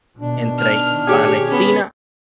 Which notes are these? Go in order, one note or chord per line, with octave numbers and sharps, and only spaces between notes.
B2 D#3 D4
F6
G4 G#4 C#5
B3 C#4